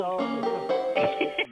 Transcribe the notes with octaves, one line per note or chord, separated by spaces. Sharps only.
E3 A#3 C#4
G4 A#4
E4 C5 F#5
G4 A4 D5 G5